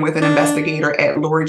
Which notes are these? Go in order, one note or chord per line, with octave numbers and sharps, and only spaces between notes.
D4